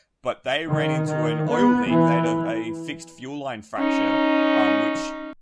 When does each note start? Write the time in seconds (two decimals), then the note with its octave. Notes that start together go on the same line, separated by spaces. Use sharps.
0.68 D#3
1.08 D#3
1.49 B3
1.90 E3
3.77 C#4 D#4